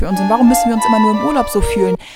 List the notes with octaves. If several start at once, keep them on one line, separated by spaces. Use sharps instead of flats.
D4 G#5
F5 A5
A5 B5
D5
A#4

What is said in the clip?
für uns. Und warum müssen wir uns immer nur im Urlaub so fühlen?